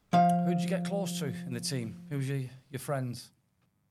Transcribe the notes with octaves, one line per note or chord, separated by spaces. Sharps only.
F3 F5